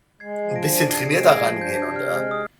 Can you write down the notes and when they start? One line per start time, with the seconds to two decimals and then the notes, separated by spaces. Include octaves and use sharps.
0.20 G#3 G#6 C7
0.44 F3
0.56 A#6 D7
0.68 D4
0.91 C3 G#6 C7
1.14 G#3 A#6 D7
1.38 F3 G#6 C7
1.61 D4 G6
1.85 C3
1.96 F6
2.08 G#3
2.31 D#6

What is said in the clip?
ein bisschen trainierter rangehen. Und äh,